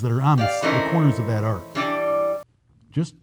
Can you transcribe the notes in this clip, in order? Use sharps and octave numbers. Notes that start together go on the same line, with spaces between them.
G4 D5 F5
E3 A3 C4 C#4 D#4 A#4
E3 G3 D4 D5 G#5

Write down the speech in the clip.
that are on the, the corners of that ark. Just